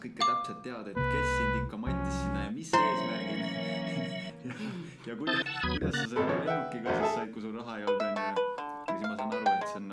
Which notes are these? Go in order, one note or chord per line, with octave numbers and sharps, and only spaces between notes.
F5 D6
C2 C3 A#3 B4
C2 F3 F#3 C#4
E3 F#3 A#3 C#4 E4 C5 E5
C4 E4 A5 D#6 G6 A6
F#5 A5 E6
D#2 F#3 B3 B5 D#6 G#6
D#2 C#3 F3 F#3 G#3
C#3 A#3 F#5 A#5 F#6 A6
G#1 G#2 C3 A4 B5
G#1 C#3 F3 C#5
B4 E5 F#5 G5
A#1 E2 F#4 C5 F#5
G#4 A4 E5 A5
B4
E5
A3
B4
D3
E4
F5
C3
B4
G5
G#3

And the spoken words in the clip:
kõike täpselt teada, et kes sind ikka mattis sinna ja mis eesmärgil ja, ja kuidas, kuidas sa selle lennukiga siis said, kui sul raha ei olnud, onju. aga siis ma saan aru, et see on